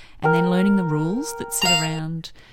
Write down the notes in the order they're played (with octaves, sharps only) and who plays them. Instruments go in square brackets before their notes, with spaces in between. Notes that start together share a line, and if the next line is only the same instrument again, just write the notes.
[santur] A#4 G5
[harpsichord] F5 A#5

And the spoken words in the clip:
and then learning the rules that sit around